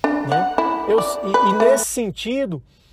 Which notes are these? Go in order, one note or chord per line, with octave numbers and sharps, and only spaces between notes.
D4
F#5
E4
D5
B4
A3